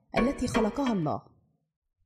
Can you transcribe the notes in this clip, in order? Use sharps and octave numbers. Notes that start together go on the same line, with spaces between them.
D#2 B2 G3 C#5 D5 F#5
G3 B3 C#4 G4 A#4 D#5
D4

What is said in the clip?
التي خلقها الله.